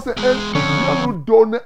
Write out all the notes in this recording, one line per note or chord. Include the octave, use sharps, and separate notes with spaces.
E2 G#3
F2 D3 C#4 C#5